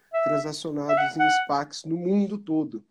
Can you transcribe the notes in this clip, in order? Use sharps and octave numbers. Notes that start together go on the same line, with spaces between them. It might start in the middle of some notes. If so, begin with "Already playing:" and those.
E5
E5
F#5
F#5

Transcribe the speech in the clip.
transacionados em SPACs no mundo todo.